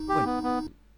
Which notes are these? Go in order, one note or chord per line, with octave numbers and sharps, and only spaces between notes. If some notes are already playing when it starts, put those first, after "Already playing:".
Already playing: D#4
G4
B3
B3